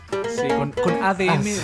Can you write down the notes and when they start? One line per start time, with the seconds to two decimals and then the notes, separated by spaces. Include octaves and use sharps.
0.13 G3
0.24 A#3
0.38 B3
0.49 A#3 C#4
0.77 B3
0.88 A#3 C#4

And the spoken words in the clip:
sí, con, con ADM Ah, sí.